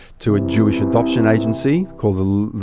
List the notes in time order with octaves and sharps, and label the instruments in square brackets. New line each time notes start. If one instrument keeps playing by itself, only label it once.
[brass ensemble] C3 E3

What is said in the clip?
to a Jewish adoption agency called the,